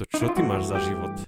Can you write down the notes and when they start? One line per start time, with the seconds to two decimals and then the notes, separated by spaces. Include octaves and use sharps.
0.14 D#4
0.21 E4
0.28 F4
0.36 G2 E3 A3 F#4
0.75 G4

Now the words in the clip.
To čo ty máš za život?